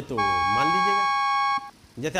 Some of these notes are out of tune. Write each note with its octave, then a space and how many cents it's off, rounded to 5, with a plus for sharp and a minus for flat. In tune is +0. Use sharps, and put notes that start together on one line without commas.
G#5 -30 C#6 +0